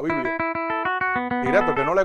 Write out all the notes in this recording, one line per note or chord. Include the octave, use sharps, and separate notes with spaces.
E4
E4
E4
E4
A4
F#4
F#4
B3
B3
B3
A4
A4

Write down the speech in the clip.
Biblia. Directo, que no le